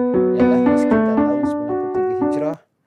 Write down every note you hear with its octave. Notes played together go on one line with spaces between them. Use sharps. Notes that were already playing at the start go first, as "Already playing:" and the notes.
Already playing: B3
F#3
B3
D4
A3
D4
D4
F#4
F#4
D4